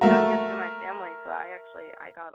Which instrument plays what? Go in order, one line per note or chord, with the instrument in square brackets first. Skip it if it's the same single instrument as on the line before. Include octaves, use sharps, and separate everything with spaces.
[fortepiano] A3 F#4 [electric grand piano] A#4 E5 A#5